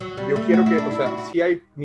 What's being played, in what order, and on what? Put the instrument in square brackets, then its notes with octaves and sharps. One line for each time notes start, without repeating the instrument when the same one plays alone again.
[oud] F#3
G3
A3
F#4
E4
D4
E4
F#4
F#4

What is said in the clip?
yo quiero que, o sea, sí hay,